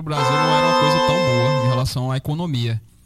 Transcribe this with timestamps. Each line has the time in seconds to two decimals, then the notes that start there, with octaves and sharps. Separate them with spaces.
0.16 B3 A4 C5 A5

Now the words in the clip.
o Brasil não era uma coisa tão boa em relação à economia.